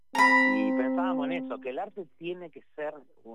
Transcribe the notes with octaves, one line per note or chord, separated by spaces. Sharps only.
C4 A#5 B5